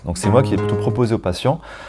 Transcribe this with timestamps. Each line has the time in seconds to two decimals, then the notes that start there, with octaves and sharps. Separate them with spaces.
0.23 G#2
0.58 G#3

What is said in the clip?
Donc c'est moi qui ai plutôt proposé aux patients,